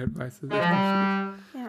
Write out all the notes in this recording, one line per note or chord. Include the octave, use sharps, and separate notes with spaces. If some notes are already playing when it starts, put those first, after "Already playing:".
G#3
F3
G3